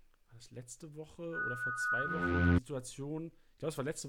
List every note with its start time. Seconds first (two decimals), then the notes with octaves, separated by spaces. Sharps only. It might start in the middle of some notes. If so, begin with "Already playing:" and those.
1.33 D#6 F#6
2.03 F2